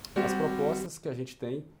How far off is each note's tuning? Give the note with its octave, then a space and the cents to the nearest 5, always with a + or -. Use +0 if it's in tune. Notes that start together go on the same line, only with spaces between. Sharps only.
G3 +0 C4 -15 F#4 +15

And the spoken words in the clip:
As propostas que a gente tem